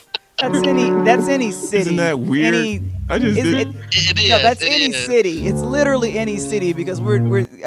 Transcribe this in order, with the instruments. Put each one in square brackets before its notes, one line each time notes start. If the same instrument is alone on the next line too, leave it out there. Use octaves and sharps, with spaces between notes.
[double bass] D3 F#3
[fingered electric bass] F#2
C2
G#2 D3 B3
F#2 D#3
[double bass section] D2
C#3
A#2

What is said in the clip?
that's any that's any city. Isn't that weird? Any, I just is, it, it is. No, that's it any is. city. It's literally any city because we're we're.